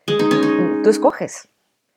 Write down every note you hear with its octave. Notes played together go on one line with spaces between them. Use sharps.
G#3
D#4
C#4
D#4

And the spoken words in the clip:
Mm, tú escoges.